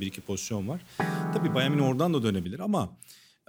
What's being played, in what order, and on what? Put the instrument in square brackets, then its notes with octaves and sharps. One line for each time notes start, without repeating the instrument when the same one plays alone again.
[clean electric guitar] D3 E3 F#3 G#3 B3 G4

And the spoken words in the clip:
bir iki pozisyon var. Tabii Bayern oradan da dönebilir ama